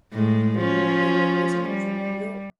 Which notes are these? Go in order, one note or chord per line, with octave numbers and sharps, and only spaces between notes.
A2 G#3
F3 C#4
G3